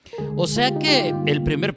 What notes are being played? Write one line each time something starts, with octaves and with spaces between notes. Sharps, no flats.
A#4
D2 D3 G#3 G#4
F4
G4
D#4
G4
F4
G2 D3 G3 A#3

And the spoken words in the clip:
O sea que el primer